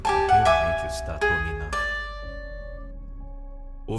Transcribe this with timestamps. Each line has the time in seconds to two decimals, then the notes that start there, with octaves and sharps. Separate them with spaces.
0.05 G4 G#5 A5
0.29 F#5
0.45 E5 G#5 D6
1.21 G#4
1.73 D5